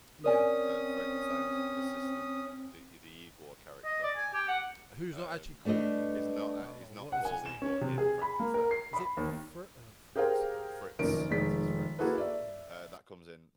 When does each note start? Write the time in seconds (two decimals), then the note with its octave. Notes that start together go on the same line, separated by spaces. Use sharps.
0.24 C4 C#4 A#4 D5 G#5 D#6
3.84 D#5
4.03 D5
4.16 G#5
4.34 G4
4.48 F#5
5.65 G3 A3 D4 B4 D#5
7.12 F#5
7.25 G#5
7.46 E7
7.62 C#4
7.81 C3
7.98 G#4
8.22 B5
8.40 A#3
8.54 A#4
8.71 C7
8.93 B5
9.17 D#2
10.16 G4 G#4 A#4 C5 F5 G5
10.99 F1 A#1 F#2 D#3 A#4 D7
11.30 F1 D#3 G#3 B6
11.99 A#3 E4 F#4 G#4 A4 B4
12.18 D5 E5